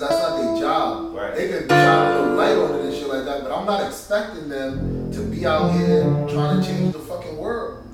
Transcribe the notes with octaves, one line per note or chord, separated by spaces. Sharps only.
E4
G2 D3 F4 B4
F1
F3
D3
F#3